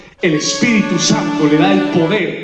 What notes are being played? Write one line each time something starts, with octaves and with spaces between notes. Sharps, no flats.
C#5
D4
D4
D4
D4
E4